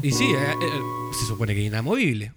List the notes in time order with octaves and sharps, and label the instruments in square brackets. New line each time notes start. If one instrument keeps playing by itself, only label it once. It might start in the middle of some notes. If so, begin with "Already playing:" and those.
[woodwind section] C#2 B5 C#6 [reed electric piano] A#2 D4 F#4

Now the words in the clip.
Y sí, eh, eh, se supone que es inamovible.